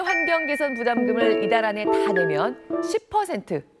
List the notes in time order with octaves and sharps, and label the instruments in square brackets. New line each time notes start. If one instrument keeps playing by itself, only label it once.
[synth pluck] G5 F#6 [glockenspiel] A#6 D7
[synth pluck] B3 [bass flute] B4
[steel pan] E4 C#5 [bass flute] A4 [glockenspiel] F7
[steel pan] E4 A4 [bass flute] G4
[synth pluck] G#6
[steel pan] E4 D5 [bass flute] F4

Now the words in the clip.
환경 개선 부담금을 이달 안에 다 내면 10%